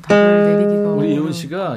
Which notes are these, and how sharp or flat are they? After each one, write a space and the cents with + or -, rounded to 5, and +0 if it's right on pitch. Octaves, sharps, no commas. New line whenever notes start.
G#3 -20